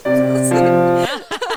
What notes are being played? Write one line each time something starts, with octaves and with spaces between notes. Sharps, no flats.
C3 D5
F3